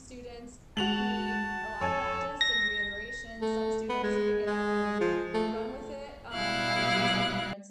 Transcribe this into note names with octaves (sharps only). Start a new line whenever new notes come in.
G#3 F#4 A5 F7 F#7
F2 A4 C#5 G#5
A#6
A3
B3
G#3
G#3
F3
A3
B2 G3 E4 F5 F#6